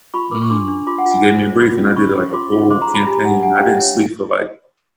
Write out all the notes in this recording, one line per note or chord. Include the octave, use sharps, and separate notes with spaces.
F4 B5 C#6
A#4 D6
C#6
D4 C6 D6
D4
F4 C6 D6
F#5 G#5
F4
F#5 G#5
C5
C5
F4
C#4
C#4 B5 C#6
C#4
F4 C6 D6
F4
C5 C6 D6
A#5 C6
G#4
A5 B5
G4 G#5 A#5
G4 F#5 G#5
D4 F#5 G#5
F5 G5
G4
E5 F#5
C#5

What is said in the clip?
Mm. She gave me a brief, and I did like a whole campaign. I didn't sleep for like